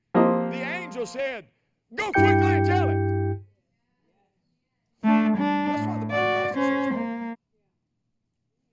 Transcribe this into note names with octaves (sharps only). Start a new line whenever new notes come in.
F3 A#3 C4 G4 C5 D#5
G2 E4 G4 G5 G6 C#7
A3 D4
G3 D4
A2
F#4 D5
C#4 C5
A#3